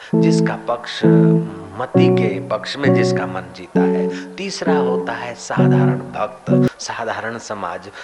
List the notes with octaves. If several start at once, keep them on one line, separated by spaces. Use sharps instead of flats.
E3 A3 E4 A4
E3 A3 E4 A4
B2 F#3 C#4 F#4 C#5
B2 F#3 C#4 F#4 C#5
F#3 C#4 A4
F#3 C#4 A4
C#3 F#3 B3 F#4 C#5
C#3 F#3 B3 F#4 C#5